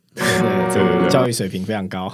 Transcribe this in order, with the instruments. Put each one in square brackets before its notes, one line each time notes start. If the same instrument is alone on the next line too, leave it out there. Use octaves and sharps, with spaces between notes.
[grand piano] A#2 [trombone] F#3
[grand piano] A#2
A#3
A#2
C#4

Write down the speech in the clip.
真的这个教育水平非常高。